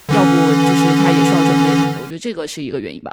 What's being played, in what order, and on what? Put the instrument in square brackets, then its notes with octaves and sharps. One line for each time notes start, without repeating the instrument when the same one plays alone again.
[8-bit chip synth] D3 E3 C#4